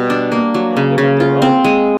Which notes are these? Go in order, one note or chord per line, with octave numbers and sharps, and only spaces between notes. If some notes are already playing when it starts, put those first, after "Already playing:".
Already playing: B2 G3
D4
A#3
F#3
C#3
C#3
F4
C4
G#3